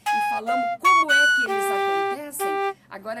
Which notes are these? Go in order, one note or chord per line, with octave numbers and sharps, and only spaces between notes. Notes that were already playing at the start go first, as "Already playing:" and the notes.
G#5
F5
C#6
F#6
G4
G4